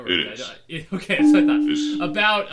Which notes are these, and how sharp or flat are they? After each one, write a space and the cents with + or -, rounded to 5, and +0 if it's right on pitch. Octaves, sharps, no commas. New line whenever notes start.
D4 +25